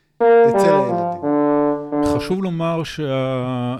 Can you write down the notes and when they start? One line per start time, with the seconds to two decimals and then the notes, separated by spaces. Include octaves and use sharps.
0.20 A#3
0.54 G3
0.89 F3
1.23 D3
1.92 D3